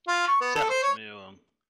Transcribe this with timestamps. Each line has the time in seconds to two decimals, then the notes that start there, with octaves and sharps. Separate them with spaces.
0.08 F4
0.27 C#6
0.41 B3
0.55 A4
0.69 C5
0.83 C#5